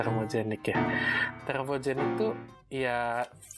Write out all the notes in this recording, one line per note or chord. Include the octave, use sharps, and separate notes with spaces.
D#3
E2 A#2 D3 D#4 E4
A#2 F3 G3 C#4 F#4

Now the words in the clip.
thermogenic ya. Thermogenic tuh ya